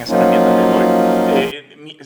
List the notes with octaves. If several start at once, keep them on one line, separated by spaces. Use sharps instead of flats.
F3 F#3 A#3 C#4 D#4 F4